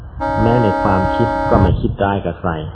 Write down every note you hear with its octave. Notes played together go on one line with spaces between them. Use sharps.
C#4 D#4